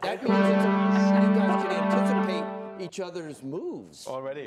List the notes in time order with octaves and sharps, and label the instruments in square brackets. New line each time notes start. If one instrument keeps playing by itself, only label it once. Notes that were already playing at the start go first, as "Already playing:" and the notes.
[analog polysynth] G3 A3